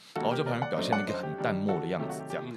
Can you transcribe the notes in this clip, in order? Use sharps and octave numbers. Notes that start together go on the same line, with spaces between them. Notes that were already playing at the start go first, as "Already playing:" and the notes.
D#3 G3 A#3 F#4 A4
G4 A#4
A#4 D5
D5 F#5
F#2 F#3 A3 D4 C5 D#5
D5 F#5
C5 D#5
G4
D#3 G3 D4
F#4 A4
C3 D#3 F#3 A3 G4
F#4
G4
G4